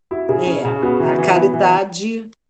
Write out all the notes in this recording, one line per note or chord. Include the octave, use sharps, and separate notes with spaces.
E4 F#4
C#3 G#4
C#4
C#3
B3 F#4
E3
E3
B3
E3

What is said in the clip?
É, a caridade